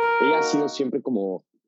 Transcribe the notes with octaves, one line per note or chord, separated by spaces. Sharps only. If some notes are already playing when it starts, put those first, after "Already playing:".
Already playing: A#4
A#3 D#4 F#4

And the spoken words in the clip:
ella ha sido siempre como,